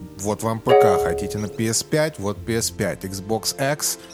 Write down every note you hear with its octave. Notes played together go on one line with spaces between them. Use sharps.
G#4 C#5 D#5 F#5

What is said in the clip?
Вот вам ПК, хотите на PS5, вот PS5, Xbox X,